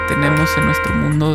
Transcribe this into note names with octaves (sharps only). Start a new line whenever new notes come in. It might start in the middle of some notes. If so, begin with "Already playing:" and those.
Already playing: A#4 C5
B2 G#3 C#4 E4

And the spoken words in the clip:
tenemos en nuestro mundo